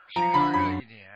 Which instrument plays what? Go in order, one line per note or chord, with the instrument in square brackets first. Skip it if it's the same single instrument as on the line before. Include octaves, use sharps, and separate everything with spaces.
[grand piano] F3 A#5
D3 B5
F#2 B5